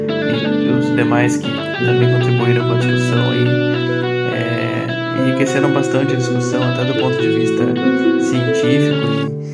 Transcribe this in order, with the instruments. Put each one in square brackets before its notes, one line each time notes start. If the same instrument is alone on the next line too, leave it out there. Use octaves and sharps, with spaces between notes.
[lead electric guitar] E4
D4
C#4
D4
C#4
E4
G4
F#4
E4
G4
F#4
E4
F#4
E4
D4
D4
E4
F#4
E4
E4
F#4
D4
E4
D4
E4
F#4
F#4
E4
D4
C#4